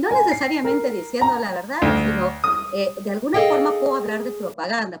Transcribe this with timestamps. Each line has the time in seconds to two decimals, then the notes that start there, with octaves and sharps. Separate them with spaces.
0.11 G#5
0.32 C7
0.64 A#4
1.21 A#5
1.82 D2
2.44 D#6
3.34 G#4 A4 D#5 F5 G5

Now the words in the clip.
no necesariamente diciendo la verdad, sino eh, de alguna forma puedo hablar de propaganda.